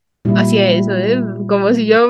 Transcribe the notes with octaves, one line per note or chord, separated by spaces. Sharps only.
A#2 G3 E4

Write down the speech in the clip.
hacía eso, ¿eh? Como si yo